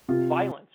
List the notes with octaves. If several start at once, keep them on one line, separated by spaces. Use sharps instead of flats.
C3 F4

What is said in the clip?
violence.